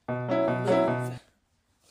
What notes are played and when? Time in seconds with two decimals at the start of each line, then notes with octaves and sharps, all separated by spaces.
0.08 B2
0.29 F#3 C#4 E4
0.48 B2
0.67 F#3 C#4 E4
0.87 B2